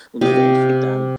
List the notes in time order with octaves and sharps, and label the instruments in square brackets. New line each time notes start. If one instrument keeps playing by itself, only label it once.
[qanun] C3 G4 D#5 F5